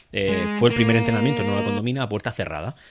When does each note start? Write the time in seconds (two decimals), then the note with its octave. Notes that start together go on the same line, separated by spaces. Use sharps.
0.28 G#3
0.70 A#3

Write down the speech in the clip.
Eh, fue el primer entrenamiento en Nueva Condomina a puerta cerrada.